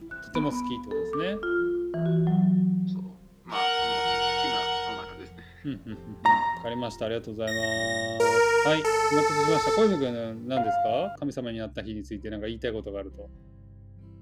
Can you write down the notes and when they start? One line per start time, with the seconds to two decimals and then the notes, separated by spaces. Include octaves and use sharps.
0.11 F#6
0.35 B3
0.54 B5
0.91 A4
1.13 D6
1.43 F4
1.94 E3
2.06 F#4
2.27 F#3
3.51 A#4 F#5
6.26 A#5
7.47 A#6
8.20 A#4
8.84 A4
10.57 F5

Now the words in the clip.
とても好きってことですね。そうまあその好きなの中ですねうんうんうんうん。わかりました。ありがとうございます。はい、お待たせしました。小泉君、何ですか？神様になった日について何か言いたいことがあると。